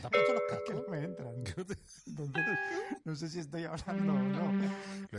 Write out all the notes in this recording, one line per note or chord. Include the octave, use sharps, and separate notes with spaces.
G#4 B4 D5 E6 C7 C#7
G4 G#5
G3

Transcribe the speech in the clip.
te has puesto los que cascos? no me entran. Entonces, no sé si estoy hablando o no. Lo